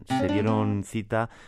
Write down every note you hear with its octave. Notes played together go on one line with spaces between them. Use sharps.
C3
C#4
D4
A3
C4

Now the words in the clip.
se dieron cita